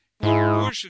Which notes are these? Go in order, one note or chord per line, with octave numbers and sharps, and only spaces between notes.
G#2 G#3 E4